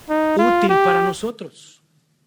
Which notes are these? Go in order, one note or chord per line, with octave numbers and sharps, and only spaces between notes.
D#4
F4
G4